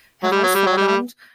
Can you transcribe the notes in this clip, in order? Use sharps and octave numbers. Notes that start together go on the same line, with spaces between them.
F#3
G3
F#3
G3
F#3
G3
G3